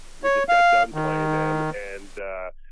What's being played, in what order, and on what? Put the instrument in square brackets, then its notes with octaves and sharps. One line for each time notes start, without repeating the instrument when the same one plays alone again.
[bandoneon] C#5
F5
D#3